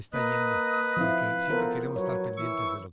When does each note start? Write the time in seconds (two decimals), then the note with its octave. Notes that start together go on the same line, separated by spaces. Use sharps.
0.13 A#3 B4 D#5 D#6
0.97 F3 C4 E4 F5
1.50 B3 F4 A4 A#4 C5
1.96 F#3 B4 C#5
2.37 E3 C#6 E6